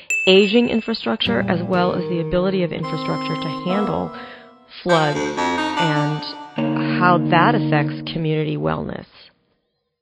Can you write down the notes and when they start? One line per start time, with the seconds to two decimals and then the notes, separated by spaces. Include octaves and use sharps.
0.10 E7
1.25 A#2 G3
1.73 D#3
2.83 C4 C6
3.69 A#3 B3 E5
4.89 F3
5.14 D2
5.37 F2
5.57 D#4
5.76 D4
5.95 D3
6.58 D3 A#3 D#4 A#4 C#5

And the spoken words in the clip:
aging infrastructure, as well as the ability of infrastructure to handle floods and how that affects community wellness.